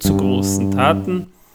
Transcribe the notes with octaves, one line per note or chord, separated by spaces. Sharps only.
G2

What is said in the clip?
zu großen Taten.